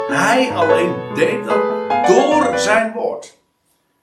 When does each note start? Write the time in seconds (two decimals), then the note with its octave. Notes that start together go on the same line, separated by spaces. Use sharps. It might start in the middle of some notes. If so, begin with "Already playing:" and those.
Already playing: A4 C#5
0.09 C#4
0.29 A3
0.50 G#2
0.62 B4
0.69 B3 A4 C#5
0.89 B2
1.11 G#3
1.30 G#3
1.50 A3 G#4 B4
1.70 A3
1.90 B3 F5 G#5
2.04 D5 F#5
2.11 B3
2.18 C#5 F5
2.31 F2 D5
2.42 F5
2.51 F2 B4 D5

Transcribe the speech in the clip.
Hij alleen deed dat door zijn woord.